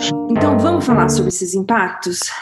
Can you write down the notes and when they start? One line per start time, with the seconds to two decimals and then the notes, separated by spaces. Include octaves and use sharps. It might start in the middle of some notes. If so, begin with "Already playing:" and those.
Already playing: A#3 D4
0.36 G2 D#3 A3 C4 D#4
0.88 D#2 D3 A3 A#3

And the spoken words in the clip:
Então, vamos falar sobre esses impactos?